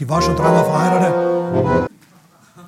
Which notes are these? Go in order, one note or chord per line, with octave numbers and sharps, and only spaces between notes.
D#2 F4
D#3 F#3 G#3 B4
B3 F#4 A#4
F3
G#2 C3 F3
E2 C3 C4 B4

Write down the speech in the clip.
Die war schon dreimal verheiratet.